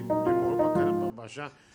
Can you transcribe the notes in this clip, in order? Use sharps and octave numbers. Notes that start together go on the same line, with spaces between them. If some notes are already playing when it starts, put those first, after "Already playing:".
Already playing: A#2 F#3
D#4
F4
F4
D#4
G#2 F3 G#3 F4